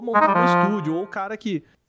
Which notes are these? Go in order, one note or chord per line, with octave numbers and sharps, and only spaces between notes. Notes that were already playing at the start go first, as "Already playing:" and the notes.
G#3
D#4
G3
F3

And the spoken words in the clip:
montar meu estúdio. Ou o cara que